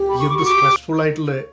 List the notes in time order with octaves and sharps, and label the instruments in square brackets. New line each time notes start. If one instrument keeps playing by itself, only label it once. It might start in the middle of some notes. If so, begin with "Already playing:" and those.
Already playing: [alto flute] G4
[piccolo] B5
C#6
D6
[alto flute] F#4 [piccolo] C#6
[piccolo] D6
[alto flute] G4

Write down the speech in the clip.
എന്ത് സ്ട്രെസ്ഫുൾ ആയിട്ടുള്ള